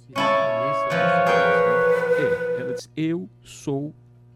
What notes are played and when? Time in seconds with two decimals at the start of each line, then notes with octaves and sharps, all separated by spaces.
0.16 C#4 E4 C#5 A5
0.90 E3 F3
1.26 G#4 A#4 B4 G5